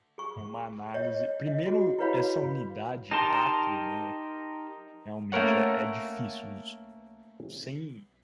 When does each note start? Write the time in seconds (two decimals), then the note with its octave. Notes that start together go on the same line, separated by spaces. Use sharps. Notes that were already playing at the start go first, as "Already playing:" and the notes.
0.18 G#4 C#6
0.94 C#5 D#5
1.47 D#5
1.67 F#4 G#4
1.99 E4 F#4 B4 C#5 F5 B5
3.11 D#4 G4 A#4 A5 C6
5.32 A3 A#3 C#4 A#4 C#5 F#5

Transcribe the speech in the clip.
é uma análise. Primeiro, essa unidade Acre, né? Realmente é, é difícil. Sem